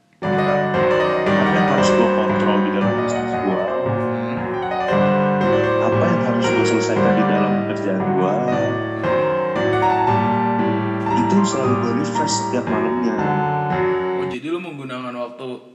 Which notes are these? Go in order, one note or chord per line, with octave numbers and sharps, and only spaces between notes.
G2 D3 F#3 D5
D#5
D5
F#2 D#3 F#3 C5
D5
D#5
G2 D#3 G3 D5
F#5
D#5
D5
G2 F#3 C5
G2 F#3
A#2 F#3 D5
D#5
D#5
F#5
F#2 F#3 D#5
D5
C5
A#2 F#3
F#2 F#3
G5
F#5
D#5
D5
G2 D3 G3 C5
A2 F#3 C5
D5
C5
A#2 G3
C5
A2 F#3 A#4
G2 D3 G3 C5
D5
D5
D#5
A2 G3
G2 D3 F#3
D#5
A2 F#3 D5
F#2 D#3 F#3 C5
A2 F#3 D5
F#5
A#5
A5
A#2 G3 A5
A2 G3
A5
A2 G3 A#5
C6
D6
A#2 G3 D#6
A2 G3 A#5
F#2 F#3
F#2 D3 F#3 A5
F#2 F#3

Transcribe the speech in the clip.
Iya. Apa yang harus gue kontrol di dalam bisnis gue. Hmm. Apa yang harus gue selesaikan di dalam kerjaan gue. Hmm. Itu selalu gue refresh setiap malamnya. Oh jadi lu menggunakan waktu